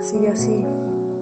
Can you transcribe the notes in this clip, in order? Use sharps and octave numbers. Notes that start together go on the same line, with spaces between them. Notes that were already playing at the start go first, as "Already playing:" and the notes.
Already playing: F#3 G#4
A3
B2
C#4
F#3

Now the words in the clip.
Sigue así.